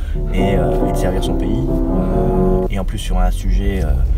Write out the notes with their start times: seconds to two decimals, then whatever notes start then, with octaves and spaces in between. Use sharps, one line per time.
0.15 D2
0.37 C#3 F#3 B3 D4
0.58 D2
0.80 C#3 F#3 B3 D4
1.02 F2
1.24 C3 E3
1.46 F2
1.68 C3 E3
1.90 F#2
2.12 C#3 F#3 A#3
2.33 F#2